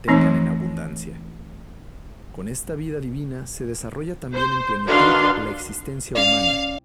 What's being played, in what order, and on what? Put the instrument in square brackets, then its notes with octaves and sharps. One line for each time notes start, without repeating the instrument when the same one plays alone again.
[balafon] E3 A3 C4 D#4 C#5
[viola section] C5
D#3 D4 F#4 B4 F5 C6
[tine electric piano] C#4 D5 [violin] F5